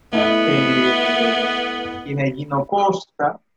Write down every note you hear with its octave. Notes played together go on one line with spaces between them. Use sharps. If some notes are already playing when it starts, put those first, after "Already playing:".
A3 B3 E4 D#5